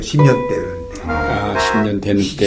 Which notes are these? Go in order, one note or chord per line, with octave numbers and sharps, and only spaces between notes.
B4
G#2 A#4 F5
F#4 A#4 C5 E5 G#5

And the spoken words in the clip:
10년 때는. 아, 10년 되는 때.